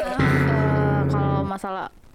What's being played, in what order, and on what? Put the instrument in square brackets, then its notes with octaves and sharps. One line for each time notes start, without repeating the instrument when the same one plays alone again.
[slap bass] F2 C#3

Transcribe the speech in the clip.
Eh, kalau masalah